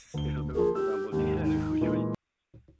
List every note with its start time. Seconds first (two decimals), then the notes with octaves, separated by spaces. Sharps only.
0.14 D2 G7
0.55 F3 A#3 G#4
0.75 G4 E6
1.12 D#2 G#2 G4
1.44 D#4
1.81 A#2 E3 G#3